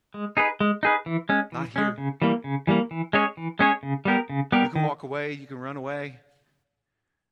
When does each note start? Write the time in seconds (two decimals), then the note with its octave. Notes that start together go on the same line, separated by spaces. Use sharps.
0.14 G#3
0.37 D#4 G#4 B4
0.60 G#3
0.83 D#4 G#4 B4
1.06 E3
1.29 G#3 C#4
1.52 E3
1.76 G#3 C#4
1.98 C#3
2.22 E3 G3 A#3
2.44 C#3
2.67 E3 G3 A#3
2.91 E3
3.13 G#3 C#4 G#4 C#5
3.37 E3
3.59 G#3 C#4 G#4 C#5
3.83 C#3
4.05 G3 B3 G4 A#4
4.29 C#3
4.52 G3 B3 G4 A#4
4.76 D#3